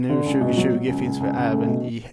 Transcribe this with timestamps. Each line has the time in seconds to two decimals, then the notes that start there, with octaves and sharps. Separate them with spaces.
0.10 D3
0.26 C#2
0.41 B2
0.57 F#3
0.73 F#3
0.88 C#2
1.05 C#2
1.20 C#2
1.37 C#2
1.52 A3
1.67 B2